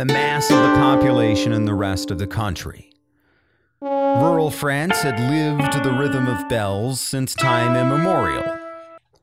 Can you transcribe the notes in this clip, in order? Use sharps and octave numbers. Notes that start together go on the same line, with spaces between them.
A4 F#5
D4 G4 C5
C#4
A4 F5
C#4 D4
E4 E5